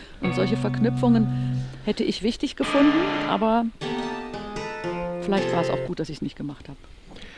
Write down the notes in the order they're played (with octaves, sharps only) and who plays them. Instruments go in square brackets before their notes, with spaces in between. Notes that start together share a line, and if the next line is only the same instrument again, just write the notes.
[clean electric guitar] C2 B3 C#5
[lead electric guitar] D3 G#3
[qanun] A#3 B3 G4 A4
D#5 A5
G#3
A4 B4 A#5
F3
C3 C4 G#4 A4